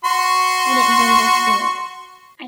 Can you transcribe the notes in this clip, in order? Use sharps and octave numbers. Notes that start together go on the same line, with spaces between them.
F#4 C6 C#6